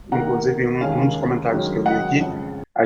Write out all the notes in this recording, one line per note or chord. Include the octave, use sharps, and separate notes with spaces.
C3 D#3 A#3 F#5 A#5
D#2 D#3 G#3 C#4 F5 G#5
F#2 D#3 G#3 C#4
D#5 F#5
F2 C#3 G#3